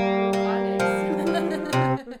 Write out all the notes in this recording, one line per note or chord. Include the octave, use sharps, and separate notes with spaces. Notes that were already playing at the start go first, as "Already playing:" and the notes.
Already playing: G3 A#3
A#3
F3
F3
C3